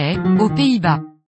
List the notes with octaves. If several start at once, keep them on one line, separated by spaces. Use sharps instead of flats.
F3
F#3
F3
D#3
D#3